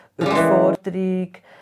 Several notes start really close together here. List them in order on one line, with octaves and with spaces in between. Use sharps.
C#3 G3 G#3 E3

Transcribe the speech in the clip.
Überforderung.